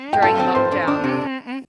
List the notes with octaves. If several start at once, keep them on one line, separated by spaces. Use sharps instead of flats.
G5
F4 A4 A5
C4
G2 C5 C6
D4
D4
C3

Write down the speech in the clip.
during lockdown.